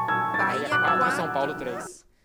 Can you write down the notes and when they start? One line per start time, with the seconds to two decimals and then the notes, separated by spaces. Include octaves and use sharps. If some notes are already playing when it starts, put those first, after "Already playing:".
Already playing: G#5 A5 C#6
0.08 E6 G#6
0.34 A6
0.40 E6 G#6
0.72 D6 F#6
0.87 E6 G#6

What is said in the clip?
Bahia 4, São Paulo 3.